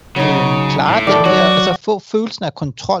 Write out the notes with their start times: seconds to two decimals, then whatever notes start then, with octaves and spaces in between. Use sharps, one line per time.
0.16 C#3 F#3 D#4
0.88 A2
1.07 D#3 A4 D5
1.25 F#3 F#4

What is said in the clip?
øh, klare den her, altså få følelsen af kontrol.